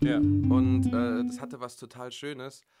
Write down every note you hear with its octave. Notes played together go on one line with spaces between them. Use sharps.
D3 D4
G2
G2 C4
G2
B3